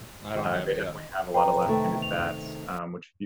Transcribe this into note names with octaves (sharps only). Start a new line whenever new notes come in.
D#3 D#5
B4 G5 A#5
C3 D#3 A3
F7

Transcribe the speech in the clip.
I don't uh, have they definitely have a lot of left-handed bats, um, which would